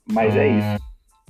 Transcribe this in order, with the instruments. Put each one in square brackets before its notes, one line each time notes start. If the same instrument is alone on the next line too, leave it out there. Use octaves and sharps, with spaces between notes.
[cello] G#2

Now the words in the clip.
Mas é isso.